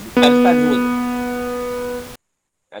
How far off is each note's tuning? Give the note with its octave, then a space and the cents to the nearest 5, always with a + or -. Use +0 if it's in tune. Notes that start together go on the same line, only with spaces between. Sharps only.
B3 -10